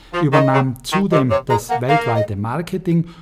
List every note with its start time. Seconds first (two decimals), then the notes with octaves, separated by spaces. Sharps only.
0.13 F3
0.33 D#3 D#5
0.53 C#3
0.91 D#3
1.11 C3 D#5
1.30 C3 C#5
1.49 G#3 A#5
1.69 A#3 F#5
1.89 A#3 F5
2.15 D#5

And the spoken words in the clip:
übernahm zudem das weltweite Marketing